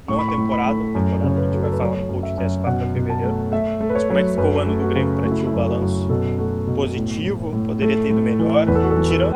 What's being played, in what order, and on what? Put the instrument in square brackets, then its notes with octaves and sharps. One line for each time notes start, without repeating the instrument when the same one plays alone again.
[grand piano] A2 C#6
B5
C#6
A2
B5
A3
F#2
C#3 C#5
B4
A3 F#4
A4
B4
F#3 C#5
F#2
E5
F#2
B2 F#5
B2
A5
A3
A3 E5
A3
B4
C#5
F#3
F#2 B4
A3
F#4
C#3
A3 F#4
E4
E4
F#2
F#4
F#2
B2 A4
A3 F#4
B2
A2
A2
A2
A3
A2
E3
E2 B4
A4
F#4
A4
E3
A4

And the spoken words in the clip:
Não a temporada, a temporada a gente vai falar no podcast lá para fevereiro. Mas como é que ficou o ano do Grêmio para ti, o balanço? Positivo? Poderia ter ido melhor? Tirando,